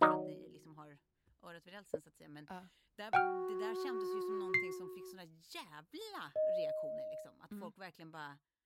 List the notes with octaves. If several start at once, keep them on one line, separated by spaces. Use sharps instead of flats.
D#3 F#3 D#4 A#4 D5 D#5
F#4 F#5 G5 F6
C7
D#5